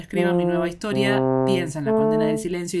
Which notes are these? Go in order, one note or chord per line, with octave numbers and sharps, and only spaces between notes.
F3
C3
A3